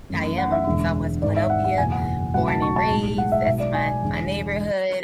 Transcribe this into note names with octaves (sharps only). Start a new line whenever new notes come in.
F#2 E3 A3
F#5
E5
E1 E2 D3 G#3
G#1 G#2 G#3 D5
E5
F#5
F#5
F#1 E2 B2 G#5
F#5
C#2 B2 F#3 A3 F#5
A5
C#6
A5
B1 A2 G#3
F#5
E5
B1 B2 G#3 E5
D5
G#5
E2 D3 G#3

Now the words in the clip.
I am. I'm from Southwest Philadelphia, born and raised. That's my my neighborhood.